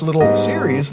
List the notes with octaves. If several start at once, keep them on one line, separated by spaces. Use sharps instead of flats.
G#2 G3 B3 D#5